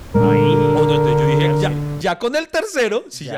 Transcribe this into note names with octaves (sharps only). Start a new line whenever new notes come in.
A#2 D3 G3 G#3 A#4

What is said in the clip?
Ahí. otro, entonces yo dije, ya, ya con el tercero, si ya.